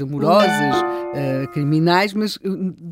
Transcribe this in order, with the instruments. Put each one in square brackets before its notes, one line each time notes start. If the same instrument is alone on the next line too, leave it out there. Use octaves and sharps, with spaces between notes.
[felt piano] G#3
[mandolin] D5 F#5 A5
[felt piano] F4 D#6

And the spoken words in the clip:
amorosas, uh, criminais, mas uh,